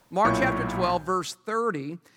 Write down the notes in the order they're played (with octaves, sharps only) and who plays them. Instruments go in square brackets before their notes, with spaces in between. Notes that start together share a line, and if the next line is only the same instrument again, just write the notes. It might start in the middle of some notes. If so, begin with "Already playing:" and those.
[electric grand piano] B1 A#2 E4 C#5 C#6 G6